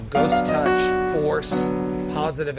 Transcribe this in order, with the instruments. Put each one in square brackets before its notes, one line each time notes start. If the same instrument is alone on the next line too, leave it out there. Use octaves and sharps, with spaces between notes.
[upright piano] F#3 B3 D4 [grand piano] F5
[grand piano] F5
D#5
F#4
[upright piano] D3 F#3 B3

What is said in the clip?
ghost touch, force, positive